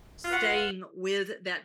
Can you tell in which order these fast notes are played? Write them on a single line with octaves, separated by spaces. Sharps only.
F4 B4 F#5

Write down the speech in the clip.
staying with that.